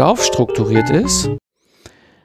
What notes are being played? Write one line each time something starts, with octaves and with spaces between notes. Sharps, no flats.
F#4 G#4 C5 D5 D#5 A5
G4 G#4 A#4
B2 D4 G#5 A5 F#6 C7
B1 F#3 C6
A2 C#3 D4 G#4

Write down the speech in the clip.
aufstrukturiert ist,